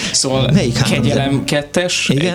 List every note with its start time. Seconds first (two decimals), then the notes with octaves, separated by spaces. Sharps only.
0.33 C2 A#2
0.75 A3
0.85 C2 A#3
0.90 B2
1.00 B3
1.12 C4
1.26 C#4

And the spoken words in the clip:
Szóval Melyik három? Kegyelem kettes, Igen?